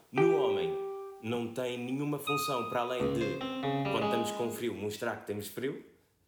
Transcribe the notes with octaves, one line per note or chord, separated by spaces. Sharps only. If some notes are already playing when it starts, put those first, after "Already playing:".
G4
D#6
C#2
C5
C4
C#3
G3
G#3